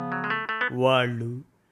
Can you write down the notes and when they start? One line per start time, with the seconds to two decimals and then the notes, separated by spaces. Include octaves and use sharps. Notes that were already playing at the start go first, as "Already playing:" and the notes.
Already playing: C#3 F3 B3
0.12 F#3
0.24 G#3
0.30 A3
0.49 A3
0.61 B3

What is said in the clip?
వాళ్ళు